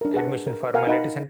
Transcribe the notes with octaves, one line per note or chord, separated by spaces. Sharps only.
D4 A#4
G#4 B4 F#5 A5
A#4
A#4 F5 F#5 G#5
D#4 A#4 D#5 F#5 B5